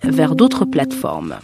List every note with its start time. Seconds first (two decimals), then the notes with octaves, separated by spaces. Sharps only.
0.04 C4